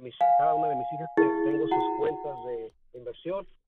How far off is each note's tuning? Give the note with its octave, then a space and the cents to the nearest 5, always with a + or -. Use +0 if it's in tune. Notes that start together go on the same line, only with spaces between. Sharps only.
F5 +10 G#5 +0
E4 +0 G#4 +0
F#4 -45 F#5 +20 A#5 -35